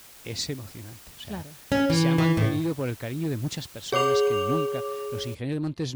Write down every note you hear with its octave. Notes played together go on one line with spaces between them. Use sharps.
C#4
E3
E3
A2
G#4 C#5 D6 F7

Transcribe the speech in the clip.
es emocionante. O sea, claro se ha mantenido por el cariño de muchas personas que nunca, los ingenieros de montes